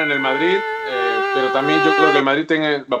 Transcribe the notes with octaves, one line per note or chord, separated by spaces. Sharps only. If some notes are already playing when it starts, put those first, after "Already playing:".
Already playing: F#6 C7 F#7
A4
G4
G4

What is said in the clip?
en el Madrid, eh, pero también yo creo que el Madrid tiene